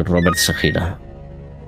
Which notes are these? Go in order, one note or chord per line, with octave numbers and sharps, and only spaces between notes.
B6
A6
D#6
A#6